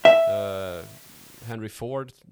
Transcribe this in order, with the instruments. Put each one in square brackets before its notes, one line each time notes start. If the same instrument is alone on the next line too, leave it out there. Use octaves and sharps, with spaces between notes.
[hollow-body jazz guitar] E5